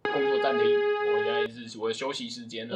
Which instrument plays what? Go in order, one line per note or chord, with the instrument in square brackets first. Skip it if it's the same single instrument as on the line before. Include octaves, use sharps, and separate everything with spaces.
[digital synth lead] G#4